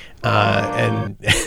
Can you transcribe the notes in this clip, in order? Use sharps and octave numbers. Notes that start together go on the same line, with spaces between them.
F#3 G#3 A#3 B3 F4 F#4 D5
A#2 D4 C#5 G6